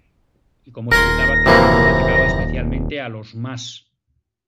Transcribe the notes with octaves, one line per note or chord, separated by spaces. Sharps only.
D#1 A#4 F#5 G#5 C6 A#6
F#2 C3 E3 F3 A#3